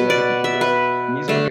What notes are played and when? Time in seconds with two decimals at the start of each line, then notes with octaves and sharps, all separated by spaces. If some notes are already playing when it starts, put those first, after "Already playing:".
Already playing: B2 B3 B4
0.10 D5
0.44 E5
0.61 B4
1.28 D3 A3